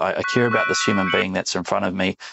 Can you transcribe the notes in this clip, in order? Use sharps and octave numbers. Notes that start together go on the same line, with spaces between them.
C#6 F#6 B6
C#6 E6 F#6 A#6 D7 E7
E6 B6
G6 C#7 D7 F#7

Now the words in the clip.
I, I care about this human being that's in front of me.